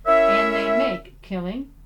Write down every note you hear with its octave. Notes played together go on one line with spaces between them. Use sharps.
C#4 E4 A#4 C#5 E5